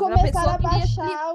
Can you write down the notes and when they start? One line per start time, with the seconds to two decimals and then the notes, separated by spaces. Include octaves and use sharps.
0.15 A#2
0.20 B2
0.33 C#3
0.46 B2
0.59 B2
0.71 A#2
0.83 A2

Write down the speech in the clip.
A começaram pessoa a queria baixar.